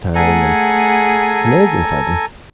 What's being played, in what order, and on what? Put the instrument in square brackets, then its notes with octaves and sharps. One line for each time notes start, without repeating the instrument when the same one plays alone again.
[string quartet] A3 G#4 F#5 [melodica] A4 G#5 A#5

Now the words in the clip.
time and it's amazing for them